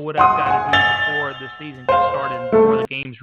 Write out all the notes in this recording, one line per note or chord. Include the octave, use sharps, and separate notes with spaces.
F#5 C6 D#6
F#5 G#5
E6 A6 F7 G7
C5 F5
A3 A4